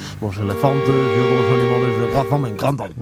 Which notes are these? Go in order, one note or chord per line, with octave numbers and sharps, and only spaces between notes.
A#3 G4 C#5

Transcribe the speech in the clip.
los elefantes y otros animales de caza me encantan.